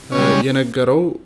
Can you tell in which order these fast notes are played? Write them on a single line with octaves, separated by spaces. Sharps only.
C#4 C#3 G3 G#3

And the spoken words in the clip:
የነገረው